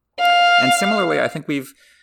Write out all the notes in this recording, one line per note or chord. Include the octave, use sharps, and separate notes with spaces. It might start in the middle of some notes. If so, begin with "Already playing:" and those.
F5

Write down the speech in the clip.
And similarly, I think we've